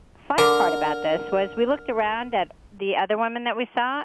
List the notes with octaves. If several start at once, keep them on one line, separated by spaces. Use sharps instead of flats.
D3 A#4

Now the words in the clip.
fun part about this was we looked around at the other women that we saw